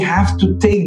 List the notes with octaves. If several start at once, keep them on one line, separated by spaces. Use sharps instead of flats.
F2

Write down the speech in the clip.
have to take